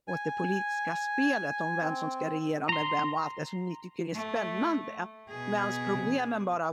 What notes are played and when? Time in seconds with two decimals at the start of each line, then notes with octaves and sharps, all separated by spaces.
0.08 G#5
1.81 C4
2.69 A#5 C6
4.14 A3
5.30 B2 G#4